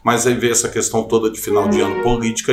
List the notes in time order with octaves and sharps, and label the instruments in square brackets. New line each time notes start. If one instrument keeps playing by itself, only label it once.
[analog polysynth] G#4
D4
G#3
F#4
A#4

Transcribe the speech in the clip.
mas aí veio essa questão toda de final de ano política